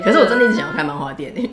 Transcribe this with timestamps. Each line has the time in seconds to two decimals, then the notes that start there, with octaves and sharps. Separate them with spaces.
0.02 E5
0.29 B4
0.56 F4